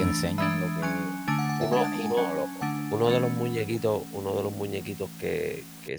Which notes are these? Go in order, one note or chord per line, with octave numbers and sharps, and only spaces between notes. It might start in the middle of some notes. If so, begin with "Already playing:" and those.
Already playing: E3 A3 D4 A5
E3 G#3 D4 E5
F#3 C#4 G#5
D3 A3 D4 G#5
F#5
F#5
E5
G#3 D4 F#5
A5
A5
G#5
F#3 C#4
D3 A3 D4 F#5
E3 A3 C#4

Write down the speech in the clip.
enseñan lo que el uno, uno, de los muñequitos, uno de los muñequitos que, que